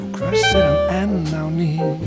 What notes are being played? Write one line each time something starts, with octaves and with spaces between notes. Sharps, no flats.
C#5
A4
G5
D5